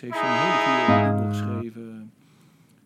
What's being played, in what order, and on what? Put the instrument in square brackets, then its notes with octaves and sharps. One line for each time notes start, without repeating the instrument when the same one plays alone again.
[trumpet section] D#4 E4 G#4
[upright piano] G#2 F5